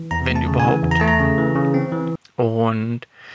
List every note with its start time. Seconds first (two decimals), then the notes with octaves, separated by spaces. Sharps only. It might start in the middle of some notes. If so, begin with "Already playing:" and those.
Already playing: E3
0.11 E2 A#5
0.30 A3
0.36 A5
0.48 C#3
0.60 G#5
0.65 E3
0.83 E2
0.91 A#5
1.00 A3 A5
1.08 A#5
1.20 C#3
1.38 E3
1.55 C#3
1.74 C4
1.92 E3